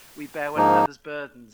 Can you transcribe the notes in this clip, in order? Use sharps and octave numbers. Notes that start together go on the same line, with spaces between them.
G#2 F3 A#3 D#4